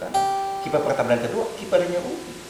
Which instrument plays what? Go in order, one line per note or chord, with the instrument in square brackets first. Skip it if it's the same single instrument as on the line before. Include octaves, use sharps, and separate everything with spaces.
[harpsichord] G4